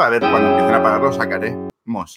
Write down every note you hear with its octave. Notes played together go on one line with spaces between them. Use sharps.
F#2 E4 G#4 G5 D#6 E6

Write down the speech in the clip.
A ver, cuando empiecen a pagarlo, sacaremos.